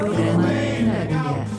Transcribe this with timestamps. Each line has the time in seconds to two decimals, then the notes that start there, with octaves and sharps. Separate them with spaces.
0.15 A2
0.34 G#3 C4 E4 G#4